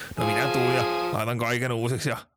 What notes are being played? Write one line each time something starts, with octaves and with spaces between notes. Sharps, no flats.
F3 G#4 D#6